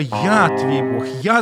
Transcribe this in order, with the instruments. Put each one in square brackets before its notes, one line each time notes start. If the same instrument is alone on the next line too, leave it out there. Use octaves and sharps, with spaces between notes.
[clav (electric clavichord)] G#2 [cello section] C3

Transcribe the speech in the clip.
я твій Бог, я